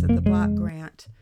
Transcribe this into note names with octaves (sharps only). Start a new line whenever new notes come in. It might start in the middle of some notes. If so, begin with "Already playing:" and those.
Already playing: G1 F2 C3
A#3
G#3